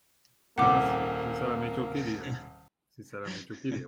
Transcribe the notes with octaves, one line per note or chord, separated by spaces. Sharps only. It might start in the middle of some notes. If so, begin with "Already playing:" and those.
D#1 C2 A#3 F#5 D6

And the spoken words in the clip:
Assim, sinceramente eu queria. Sinceramente, eu queria.